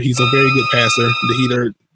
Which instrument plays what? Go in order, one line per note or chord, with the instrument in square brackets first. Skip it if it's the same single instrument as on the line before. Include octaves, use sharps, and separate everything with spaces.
[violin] D#6 E6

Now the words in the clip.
He's a very good passer. The Heater,